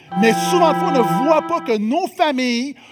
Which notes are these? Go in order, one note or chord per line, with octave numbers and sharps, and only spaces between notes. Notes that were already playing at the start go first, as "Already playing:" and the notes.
F3 E4 G5